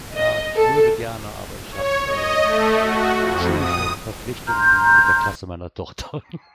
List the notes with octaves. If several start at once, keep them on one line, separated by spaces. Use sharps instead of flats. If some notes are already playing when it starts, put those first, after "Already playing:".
D#5
A4
C#5
D#5
A3
F#4
F2
D#6
A#5 C6 F6 G6